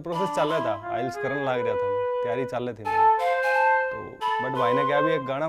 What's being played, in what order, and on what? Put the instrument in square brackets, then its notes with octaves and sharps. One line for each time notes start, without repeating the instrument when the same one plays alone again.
[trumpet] D4 [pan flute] B5
[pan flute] B5
[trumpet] E4 [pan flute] C6
[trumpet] F4
G#4
B4
[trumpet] A4 [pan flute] G#5
[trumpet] C5 [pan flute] F5
[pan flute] G#5
A5
[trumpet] A4 [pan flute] B5
[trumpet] B4 [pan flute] C6
[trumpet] C5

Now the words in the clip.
प्रोसेस चल रहा था। आइल्स करने लग रहा था मैं। तैयारी चल रही थी मेरी। तो बट भाई ने क्या भी एक गाना